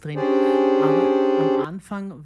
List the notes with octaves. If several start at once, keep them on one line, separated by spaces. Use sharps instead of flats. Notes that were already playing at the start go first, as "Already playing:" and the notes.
C#4 D4 G4 G#4 C5 D5